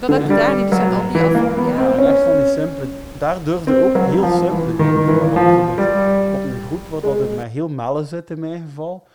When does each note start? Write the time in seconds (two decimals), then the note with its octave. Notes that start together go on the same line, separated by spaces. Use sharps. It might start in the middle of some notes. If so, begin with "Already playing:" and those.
0.09 D3
0.30 G3
0.72 F#3
1.15 E3
1.35 A#3
1.57 B3
1.78 C4
1.99 C#4
3.67 C4
3.95 F#3
4.23 F3
4.51 E3
4.79 D#3
4.96 D#3
5.08 E3
5.36 F3
5.78 G3
7.03 G#3